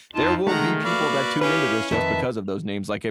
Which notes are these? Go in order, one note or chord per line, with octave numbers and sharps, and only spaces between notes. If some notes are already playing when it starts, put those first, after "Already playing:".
F2 D#4 F4 A5
D#3 G#3 A3 D#4 F#5 A#5
A#3 F#4 B4 D5 F5
C#4 E4 G4 B4 F5
F2 D#3 D#4 B4 E5 A5